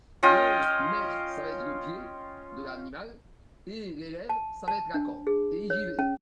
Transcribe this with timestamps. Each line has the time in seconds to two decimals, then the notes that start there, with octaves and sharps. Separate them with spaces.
0.23 C#4 F4 D#5 G5
4.29 A5
4.68 A5
4.94 D4
5.27 G#4
5.70 C#5
5.99 C#4